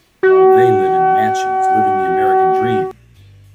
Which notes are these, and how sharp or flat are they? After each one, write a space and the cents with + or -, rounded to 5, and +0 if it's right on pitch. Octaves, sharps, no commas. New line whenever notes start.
F#4 +40